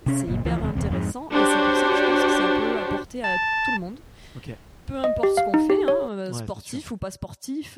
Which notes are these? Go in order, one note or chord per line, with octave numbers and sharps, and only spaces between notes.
C3 C#4
F#1 A#2
C#2 E3 F3
D1 E2 C3
D1 A1 E2 C3
F2 G#2 C#3 G#3
D4 F#4 G4 C5 C#5
A5
D#5
G4
F5
D#4
G4
C#5